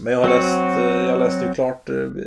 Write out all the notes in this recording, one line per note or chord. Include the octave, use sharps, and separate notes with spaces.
F#3 C4 F#4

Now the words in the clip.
Men jag har läst, eh, jag läste ju klart